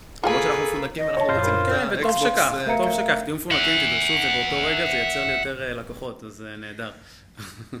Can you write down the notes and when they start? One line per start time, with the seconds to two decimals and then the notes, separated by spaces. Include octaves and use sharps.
0.23 A#3 F4 G#4 A4 B4 F#5 G#5
0.98 D#5
1.17 C#5 A5
1.29 F#2 A#2 F4 C5
1.42 A#4 B5
2.03 F5 C6
2.66 A3 A#4 E5 F5 A#5 C#7
3.51 E5 F#5